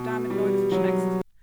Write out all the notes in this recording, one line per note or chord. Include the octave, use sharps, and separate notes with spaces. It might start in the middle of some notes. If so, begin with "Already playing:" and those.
Already playing: B2
G3
F#3